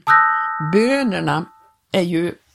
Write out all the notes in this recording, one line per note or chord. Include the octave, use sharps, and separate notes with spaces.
A5 D#6 E6 F#6 G6 A#6